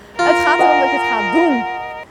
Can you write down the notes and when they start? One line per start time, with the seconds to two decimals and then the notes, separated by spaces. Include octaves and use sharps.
0.19 F4 A#4
0.59 D#5 F#5 G#5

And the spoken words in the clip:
Het gaat erom dat je het gaat doen.